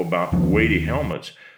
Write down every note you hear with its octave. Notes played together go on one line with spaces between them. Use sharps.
D#2 F3 B3 D4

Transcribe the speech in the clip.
about weighty helmets